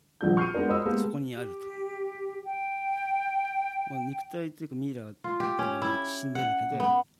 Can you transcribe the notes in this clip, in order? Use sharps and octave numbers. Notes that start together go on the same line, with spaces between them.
D#1 A#1 G2 F#4 G#4 G6
C#6 F6 G6 C7 C#7 D#7
G#3 B3 D4 F#4 G#4 A#4
C5 D#5 B5 D#6 E6
G#3 A#3 B3 G4 A4
G4
G5
F4
G4
C#4
E4
F#5
B3